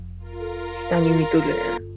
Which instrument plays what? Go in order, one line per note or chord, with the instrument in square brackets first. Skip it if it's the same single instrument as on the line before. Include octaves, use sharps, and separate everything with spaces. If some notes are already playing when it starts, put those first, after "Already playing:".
[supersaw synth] F4 A#4 A#5